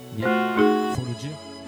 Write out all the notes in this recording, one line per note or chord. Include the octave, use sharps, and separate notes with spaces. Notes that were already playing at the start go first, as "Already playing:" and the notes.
A3 F4 F#4 C5
A3 D#4 F#4 G#4